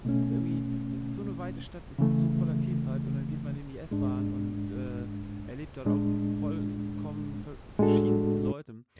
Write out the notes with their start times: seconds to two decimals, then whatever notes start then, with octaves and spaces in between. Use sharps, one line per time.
0.05 B2 A3 C#4
1.99 C#3 E3 A3
3.91 G#2 G#3 D4
5.85 A2 G#3 D4
7.79 A2 G#3 D4 F#4 A4